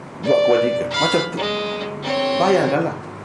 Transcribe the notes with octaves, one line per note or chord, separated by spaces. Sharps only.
D5
F5 B5
G#3
C4 C#5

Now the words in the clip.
Buat kewajikan Macam tu Bayangkanlah